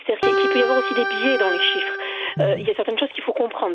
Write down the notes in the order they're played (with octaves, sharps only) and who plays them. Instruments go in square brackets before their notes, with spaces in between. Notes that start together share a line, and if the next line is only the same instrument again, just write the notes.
[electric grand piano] G4 [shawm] G5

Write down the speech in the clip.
C'est-à-dire qu'il peut y avoir aussi des biais dans les chiffres. Euh, il y a certaines choses qu'il faut comprendre.